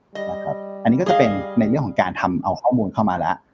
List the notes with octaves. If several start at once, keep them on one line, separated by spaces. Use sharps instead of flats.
G3 D#5
G#4 D#5 F5